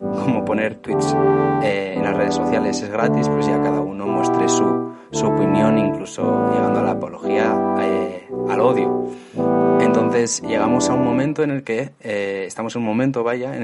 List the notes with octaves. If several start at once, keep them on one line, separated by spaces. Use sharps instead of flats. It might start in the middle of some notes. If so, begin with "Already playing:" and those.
Already playing: A1 G2 G3 B3
E2 D3 A3 G4
E2 E3 G3 B3 D4
D2 D3 A3
B2 B3 E4 G4
D2 D3 A3 E4 A4
A1 A2 G3 B3
G2 G3 B3 E4 G4
B1 B2 B3 G4
A2 E3 G3 B3 G4
E2 E3 G3 B3 D4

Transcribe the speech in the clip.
como poner tweets eh, en las redes sociales es gratis, pues ya cada uno muestre su, su opinión, incluso llegando a la apología eh, al odio. Entonces llegamos a un momento en el que, eh, estamos en un momento, vaya, en